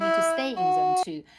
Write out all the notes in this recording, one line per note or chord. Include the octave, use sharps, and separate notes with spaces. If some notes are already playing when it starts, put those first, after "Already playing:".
Already playing: E4
F#4